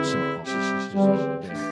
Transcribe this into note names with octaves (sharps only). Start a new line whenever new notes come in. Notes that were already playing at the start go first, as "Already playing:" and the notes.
Already playing: E2 D3 C4 E4
C3 G3 C4 G4
E2 D3 G3 C4 G4
E3 A3 D4 G4